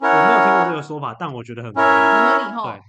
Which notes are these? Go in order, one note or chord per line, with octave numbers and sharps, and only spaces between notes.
C#4 E4 A#4 C#5 F#5
C#4 E4 A#4 C#5 E5